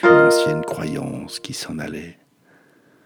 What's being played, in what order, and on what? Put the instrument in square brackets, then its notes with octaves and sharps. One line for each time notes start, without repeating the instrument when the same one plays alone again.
[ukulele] F4 A#4 D#5